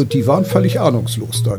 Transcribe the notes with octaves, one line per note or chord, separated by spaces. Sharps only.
A#2 A#4
C#5
A#2 B4
C#5
A#2
A#2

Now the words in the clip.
Also die waren völlig ahnungslos da.